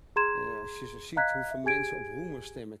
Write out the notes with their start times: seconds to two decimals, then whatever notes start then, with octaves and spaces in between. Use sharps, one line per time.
0.16 G#4 A#5 C6 G#6 E7
1.16 D#5 F5 A#5 F#6 G#6 B6
1.51 E5
1.64 G4 G#4 G#5 G#6 D7